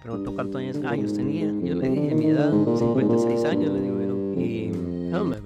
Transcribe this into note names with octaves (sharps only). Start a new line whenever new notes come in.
G2
D3
C3
A#2
G#2
G#2
F2
C3
D3
D#3
D#3
D3
G#2
A#2
A#2
C3
G#2
A#2
G2
F2
F2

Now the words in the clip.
preguntó cuántos años tenía. Yo le dije, mi edad, 56 años, le digo yo. Y no, me